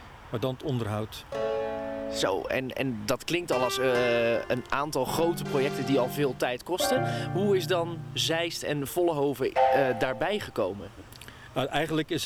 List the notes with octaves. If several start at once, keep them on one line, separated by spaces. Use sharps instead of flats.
A3 C#4
G4
F4
A#2 D3 G3 F#4 G#4
F3 A#3 F4 G4
D4 C#5 D5 F5 G5
A#2 D3 F4
C5 E5 F5 G5 A5